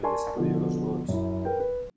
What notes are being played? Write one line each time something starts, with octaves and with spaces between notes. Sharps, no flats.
A#4 D5 G#5 A5 C6 C#6
B2 D3 F3
F#2 E4
A#4 B4 G5
B4